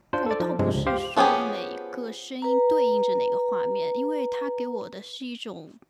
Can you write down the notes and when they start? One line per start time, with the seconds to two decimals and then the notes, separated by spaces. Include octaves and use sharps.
0.13 D4 F4 C5
0.26 A4 D5
0.40 F3
0.59 G2 C3 F3 G#3
0.74 C#2
0.86 G4 C5 F5
1.16 F3 B3 C#4 G4 G#4
2.42 B4 A#5